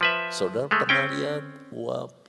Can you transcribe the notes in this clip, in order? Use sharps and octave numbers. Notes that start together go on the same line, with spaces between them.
F3 B4 E5
G#3 A3
C4 C#4 G5